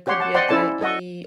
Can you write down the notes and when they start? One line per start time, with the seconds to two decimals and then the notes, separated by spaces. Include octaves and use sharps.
0.07 G4 C#5 F#5 C6
0.20 F#5 A5
0.34 C5 D5 D#5 F#5 G5 C6
0.49 C#4 E4 A4 D5 A5
0.63 E4
0.81 A4 D#5 F#5 C#6